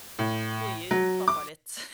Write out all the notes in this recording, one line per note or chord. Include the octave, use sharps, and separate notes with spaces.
A2
F#3
D6